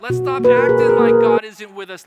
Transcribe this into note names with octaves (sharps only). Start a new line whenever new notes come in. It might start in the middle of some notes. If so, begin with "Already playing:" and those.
B2 F#4
A#3
B4
A#4
B2 G#4
A#4
G#4
A#3
A#4